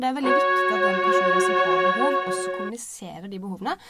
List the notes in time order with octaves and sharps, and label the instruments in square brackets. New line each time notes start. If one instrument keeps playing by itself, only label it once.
[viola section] F#4 C#5